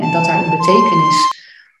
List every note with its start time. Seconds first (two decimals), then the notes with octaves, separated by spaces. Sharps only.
0.02 A5
0.60 C6